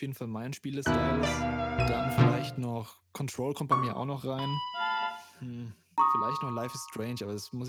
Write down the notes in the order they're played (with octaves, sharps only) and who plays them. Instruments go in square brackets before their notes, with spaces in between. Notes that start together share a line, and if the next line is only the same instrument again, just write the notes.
[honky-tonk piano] D#2 B2 [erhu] E4 [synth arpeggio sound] F#6
[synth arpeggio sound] D5 B5 D6 [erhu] F5
[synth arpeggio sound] B1 D#7
B2 D3 F3
[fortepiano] C#6
[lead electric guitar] B5
[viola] F5 A5
[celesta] A#5 C#6 D#6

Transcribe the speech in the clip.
jeden Fall mein Spiel des Jahres. Dann vielleicht noch Control kommt bei mir auch noch rein. Hm, vielleicht noch Life is Strange, aber das muss